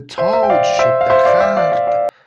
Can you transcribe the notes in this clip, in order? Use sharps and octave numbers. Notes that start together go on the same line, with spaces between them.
C5 E5
C5 E5
G5
D5 F5
C5 E5
F5
C5 E5
D5 F5
C5 E5
D5 F5
D5 F5
D5 F5